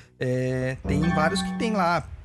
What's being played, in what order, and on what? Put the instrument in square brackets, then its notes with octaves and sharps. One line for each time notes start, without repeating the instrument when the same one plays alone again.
[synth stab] C#2 G2 [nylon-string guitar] F#3
[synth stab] G5 C#6 A6